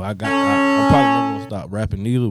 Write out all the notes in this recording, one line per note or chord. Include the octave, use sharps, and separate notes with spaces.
C#4 A4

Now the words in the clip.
I got. I, I'm probably never gonna stop rapping either.